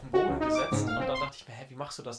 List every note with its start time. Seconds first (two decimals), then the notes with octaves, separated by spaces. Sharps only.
0.14 F#4
0.28 C#2
0.40 D#4
0.55 D6
0.72 G#2
0.87 F5
1.00 C4
1.14 C6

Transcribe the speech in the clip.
den Boden gesetzt Mhm. und dann dachte ich mir, hä, wie machst du das?